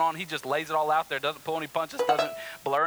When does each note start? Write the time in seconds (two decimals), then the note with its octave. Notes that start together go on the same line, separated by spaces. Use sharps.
1.99 B4
2.09 F#5
2.19 E5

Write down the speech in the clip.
on. He just lays it all out there, doesn't pull any punches, doesn't blur